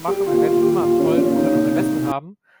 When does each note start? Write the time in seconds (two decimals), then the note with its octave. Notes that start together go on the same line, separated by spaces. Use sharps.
0.07 G3 G4
0.26 F4
0.32 D#2
0.44 F4
0.57 D#2
0.63 G4
0.82 D#2 F4
0.99 C#4
1.05 D#2
1.17 C#4
1.30 D#2
1.36 D#4
1.54 C2
1.79 C2